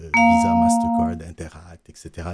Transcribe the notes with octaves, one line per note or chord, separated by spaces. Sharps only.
A#3 F5